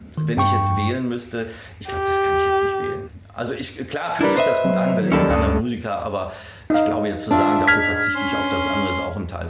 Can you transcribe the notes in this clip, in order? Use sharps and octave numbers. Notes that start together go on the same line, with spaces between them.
D#3
G2 G5 C#6
G4
G3 D4 E4 A#4 B4
B4 C5 D#5 E5
F#3
D#2 D#3 G3 C#4 A4 D5
D2 G2 D#6
D#4 D#5 F5
D#3 D4 F4 E5
G#2 F6 G#6 B6
C#4 C6